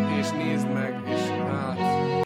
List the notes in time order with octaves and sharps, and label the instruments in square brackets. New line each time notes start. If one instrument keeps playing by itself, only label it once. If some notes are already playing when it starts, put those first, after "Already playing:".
Already playing: [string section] G#2 E3 G#3 B3 E4
B2 G#3 B3
G#2 D#3 F#3 B3 D#4 F#4
F#2 C#3 F#3 A#3 F#4 A#4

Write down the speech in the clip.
és nézd meg, és hát...